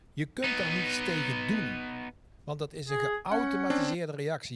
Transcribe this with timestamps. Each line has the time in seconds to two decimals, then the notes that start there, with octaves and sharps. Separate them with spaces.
0.44 B3 D#4
2.89 G#4
3.31 C#4 F#5
3.70 C4 D4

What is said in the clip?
Je kunt daar niets tegen doen. Want dat is een geautomatiseerde reactie.